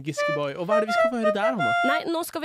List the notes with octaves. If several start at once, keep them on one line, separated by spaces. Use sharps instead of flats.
D5
D#5
F5
E5
D#5
E5
F5